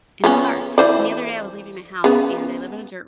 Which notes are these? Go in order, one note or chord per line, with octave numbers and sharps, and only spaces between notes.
F3 B3 C#4
E3 C5 D5
C#3 B3